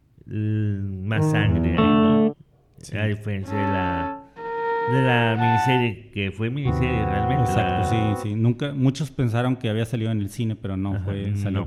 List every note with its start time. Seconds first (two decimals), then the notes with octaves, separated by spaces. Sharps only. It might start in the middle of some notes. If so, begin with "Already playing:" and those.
1.15 D#3
1.45 E2
1.78 D3 A3
3.47 C#4 A4
4.41 A#4
5.37 F#5 A5
6.65 D#2 C3 B3 C4 F#4